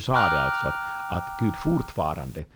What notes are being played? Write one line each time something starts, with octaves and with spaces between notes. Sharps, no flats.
G5 A#5 D6 F6 F#6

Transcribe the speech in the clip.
sa, det alltså, att, att Gud fortfarande